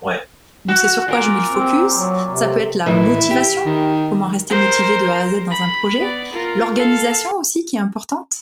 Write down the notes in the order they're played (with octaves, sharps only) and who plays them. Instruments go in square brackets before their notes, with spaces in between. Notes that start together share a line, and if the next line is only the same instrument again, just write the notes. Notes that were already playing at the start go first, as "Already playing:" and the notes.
[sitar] F#4
A#2 A#4
[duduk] C4
F#3
C3
[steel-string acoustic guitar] A2 D#3 E3 [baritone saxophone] E4
[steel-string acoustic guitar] G4 G5
[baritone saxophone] D#3
[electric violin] A#4 C5
B5
B3 D5
F4 A#4
A4 F5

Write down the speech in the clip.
Ouais. Donc c'est sur quoi je mets le focus. Ça peut être la motivation comment rester motivé de A à Z dans un projet. L'organisation aussi qui est importante.